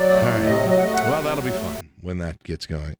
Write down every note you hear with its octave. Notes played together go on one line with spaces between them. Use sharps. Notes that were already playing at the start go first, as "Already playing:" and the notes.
Already playing: F#3 D5
A3
A2
C3 D#5
F#3
D#5
F#5
A3 D#5
F#5
C3
C3
F#3
A3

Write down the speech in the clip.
all right. Well, that'll be fun when that gets going.